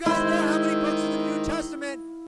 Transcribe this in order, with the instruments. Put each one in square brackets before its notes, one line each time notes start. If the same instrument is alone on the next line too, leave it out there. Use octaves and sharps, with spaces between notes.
[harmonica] D#3 [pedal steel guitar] G#3 C5 [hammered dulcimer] E4